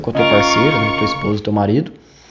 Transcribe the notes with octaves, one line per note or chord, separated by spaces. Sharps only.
C#3 F4 A#4 D#5 F5 C#6 D7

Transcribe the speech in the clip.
com a tua parceira, né, tua esposa, teu marido,